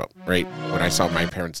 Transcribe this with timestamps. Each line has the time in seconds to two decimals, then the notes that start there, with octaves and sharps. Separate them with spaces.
0.14 F#3
0.48 B2 D#3 C#5 F5 C6 F6
0.92 F3 D5 D#5 C#6 F#6 G6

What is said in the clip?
up, right? What I saw my parents